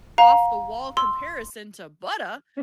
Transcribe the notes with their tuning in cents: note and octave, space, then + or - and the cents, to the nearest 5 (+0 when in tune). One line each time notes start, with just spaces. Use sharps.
F5 +25 A#5 +15
C6 +0 E6 +0